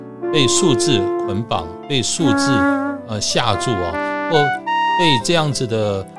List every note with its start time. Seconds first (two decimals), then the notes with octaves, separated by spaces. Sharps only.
0.22 F4
2.18 C#4
3.53 F4
3.93 D4
4.34 F#5
4.67 A#5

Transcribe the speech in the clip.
被数字捆绑，被数字呃吓住啊，或被这样子的